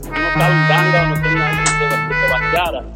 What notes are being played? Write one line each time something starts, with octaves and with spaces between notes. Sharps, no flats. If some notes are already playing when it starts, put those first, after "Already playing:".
Already playing: C#3
D#4
D#3 D#4
B4
A4
G#4
A4
B4
B4
A4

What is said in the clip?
Uno estaba en ganga o no tenía alguien que te, que te vaqueara.